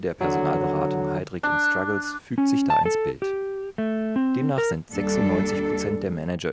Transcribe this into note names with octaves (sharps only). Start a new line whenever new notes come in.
D3 F#3
D4
C#4
A5
A4
G4
A3
C4
A#4
D#2 G3 D4 A4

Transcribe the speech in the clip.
der Personalberatung Heidrick und Struggles fügt sich da ins Bild. Demnach sind 96 Prozent der Manager